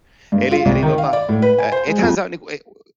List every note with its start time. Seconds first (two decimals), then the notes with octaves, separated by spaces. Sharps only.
0.32 G2
0.51 F4
0.65 C2
0.83 D#3
0.98 F5
1.13 D5
1.29 A2
1.42 B4
1.58 G#5
1.72 C5
1.87 G#3
2.02 F2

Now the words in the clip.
Eli, eli tota, ethän sä, niin kuin, ei,